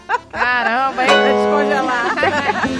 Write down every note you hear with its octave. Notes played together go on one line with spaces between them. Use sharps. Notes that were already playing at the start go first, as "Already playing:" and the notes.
G#3 B4 C#5 F#5